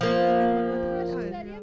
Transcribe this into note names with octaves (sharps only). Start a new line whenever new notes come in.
F3 A#3